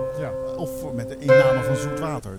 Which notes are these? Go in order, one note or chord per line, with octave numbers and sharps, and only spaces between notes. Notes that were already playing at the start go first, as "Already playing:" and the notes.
Already playing: C3
D3 C5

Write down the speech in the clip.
Ja. Of met de inname van zoet water.